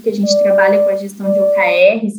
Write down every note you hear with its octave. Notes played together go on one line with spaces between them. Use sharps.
D5
D5